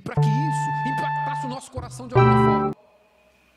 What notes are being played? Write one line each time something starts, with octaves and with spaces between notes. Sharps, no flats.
D3 A5
D2 B2 G4 G5 B5 E6